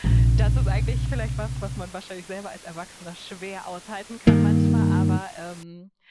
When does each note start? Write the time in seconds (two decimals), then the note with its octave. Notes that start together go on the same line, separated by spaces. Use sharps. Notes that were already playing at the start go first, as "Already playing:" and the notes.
0.04 A#1 C3
4.27 G2 D#3 A#3